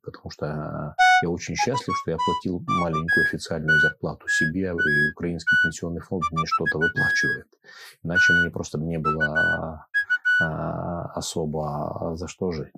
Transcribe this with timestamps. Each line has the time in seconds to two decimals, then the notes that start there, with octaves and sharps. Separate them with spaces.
0.99 F#5
1.59 G#5
1.74 B5
1.89 C#6
2.19 B5
2.68 D6
2.78 C#6
2.93 D6
3.08 G#6
3.68 F#6
4.28 G#6
4.78 F#6
4.87 G#6
5.47 F#6
6.22 D6
6.36 D6
6.51 E6
6.66 G#6
6.81 F#6
6.97 G#6
8.15 F#6
9.05 E6
9.21 F#6
9.36 F#6
9.95 G#6
10.10 F#6
10.25 F#6